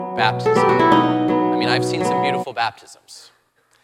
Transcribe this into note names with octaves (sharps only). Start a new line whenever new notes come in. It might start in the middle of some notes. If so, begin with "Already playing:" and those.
Already playing: F#3 B3
B2
A4
F#3 B3 G4
F#4
E4
B2 D#4
F#3 B3
B2
F#3 B3